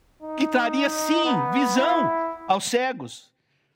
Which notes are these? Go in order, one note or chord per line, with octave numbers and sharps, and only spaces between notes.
D#4
B3
E4